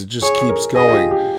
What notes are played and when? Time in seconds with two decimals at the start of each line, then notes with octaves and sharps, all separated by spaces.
0.22 G#4 C#5
0.41 G#4
0.49 A#4
0.76 G#4 D#5
0.87 F4
0.93 G4
1.11 G4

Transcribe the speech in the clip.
It just keeps going.